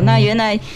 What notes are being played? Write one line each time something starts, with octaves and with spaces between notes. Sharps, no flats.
C3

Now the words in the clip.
那原来